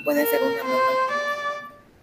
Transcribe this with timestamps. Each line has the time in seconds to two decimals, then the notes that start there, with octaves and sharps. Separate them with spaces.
0.19 A#4
0.65 C5
1.12 D5